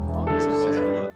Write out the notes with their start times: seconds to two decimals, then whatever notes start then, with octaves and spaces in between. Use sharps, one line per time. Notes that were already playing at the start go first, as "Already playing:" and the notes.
Already playing: E1
0.08 E3
0.27 D3 A4
0.46 G2
0.52 A4
0.64 G2
0.77 B4
0.83 G3